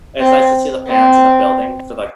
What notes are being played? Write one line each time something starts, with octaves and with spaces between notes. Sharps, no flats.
C4
C4